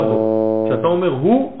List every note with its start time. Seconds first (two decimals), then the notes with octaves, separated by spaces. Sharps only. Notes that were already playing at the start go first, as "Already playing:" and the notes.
Already playing: A2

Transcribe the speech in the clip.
בו. כשאתה אומר הוא,